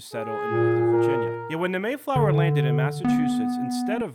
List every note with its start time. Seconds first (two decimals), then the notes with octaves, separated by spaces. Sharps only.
0.13 G#4
0.46 A#2
0.93 A#4
2.16 D3
3.04 B3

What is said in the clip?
settle in Northern Virginia. Yet when the Mayflower landed in Massachusetts instead of